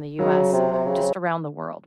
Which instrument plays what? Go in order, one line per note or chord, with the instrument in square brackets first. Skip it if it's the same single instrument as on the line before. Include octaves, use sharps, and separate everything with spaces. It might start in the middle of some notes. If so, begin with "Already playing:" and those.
[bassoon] C#3 [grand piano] F#3
[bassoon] C3
C3
C#3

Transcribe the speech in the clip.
the US, uh, just around the world?